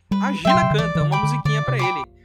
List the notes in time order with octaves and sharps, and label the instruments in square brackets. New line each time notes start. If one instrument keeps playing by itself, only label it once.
[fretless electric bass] G3 [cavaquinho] B4
[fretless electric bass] F#3 [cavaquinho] E5 G5 C6
[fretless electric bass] B2
C3
D3
[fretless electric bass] E3 [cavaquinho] D5
[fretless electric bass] E3
D3
[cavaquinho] G5 B5 D6
[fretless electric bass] D3
[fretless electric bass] D3 [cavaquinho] D5
[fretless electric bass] C3
[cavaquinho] G5 B5 D6